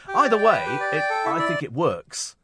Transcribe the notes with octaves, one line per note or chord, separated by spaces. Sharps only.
G4
D5
G5
B4
G4
D5
G5
A4
E4
D5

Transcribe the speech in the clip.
Either way, it I think it works.